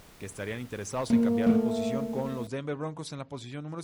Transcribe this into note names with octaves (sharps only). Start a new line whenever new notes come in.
A#3
A3